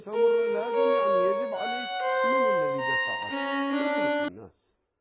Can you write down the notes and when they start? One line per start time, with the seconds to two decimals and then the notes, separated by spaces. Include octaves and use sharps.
0.13 A#4
0.76 C#5
1.56 F#5
2.02 C5
2.80 A#5
3.31 C#4
3.72 D4